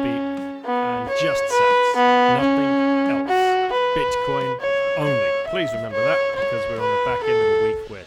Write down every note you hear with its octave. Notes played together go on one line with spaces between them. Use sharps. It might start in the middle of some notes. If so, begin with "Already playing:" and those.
Already playing: C#4
B3
C#5
B4
B3
C#4
F#4
B4
C#5
C#5
E5
C#5
C#5
B4
A4